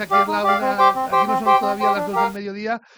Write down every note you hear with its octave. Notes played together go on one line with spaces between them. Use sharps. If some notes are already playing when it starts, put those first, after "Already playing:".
G4 D5 F5
D#4
G4 D5 F5
C4
G4 C5 G5
C4
G4 C5 G5
C4
G4 C5 G5
C4
G4 C5 G5
D4
G4 A#4 F5